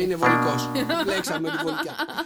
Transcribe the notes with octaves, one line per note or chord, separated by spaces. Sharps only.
B2 A#3 D4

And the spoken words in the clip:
Είναι βολικός. Λέξαμε την βολικιά.